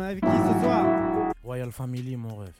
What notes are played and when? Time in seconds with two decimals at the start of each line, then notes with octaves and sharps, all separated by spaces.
0.22 A1 G#2 F#3 E4
0.43 F#4
0.64 E4
0.75 F#4
0.84 E4
1.16 G#4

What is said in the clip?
On est avec qui ce soir? Royal Family, mon rêve.